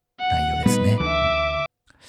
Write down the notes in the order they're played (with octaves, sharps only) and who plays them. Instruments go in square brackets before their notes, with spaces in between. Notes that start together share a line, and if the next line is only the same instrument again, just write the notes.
[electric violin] F#5
[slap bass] A#2 G3 B3 [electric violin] D#4 B4
[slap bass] D2 D3 E3 [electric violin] E5 D6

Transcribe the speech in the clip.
内容ですね。うん、